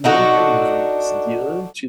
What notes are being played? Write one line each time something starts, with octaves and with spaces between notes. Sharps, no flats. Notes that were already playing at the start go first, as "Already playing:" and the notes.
D4 D#4 F#4 A4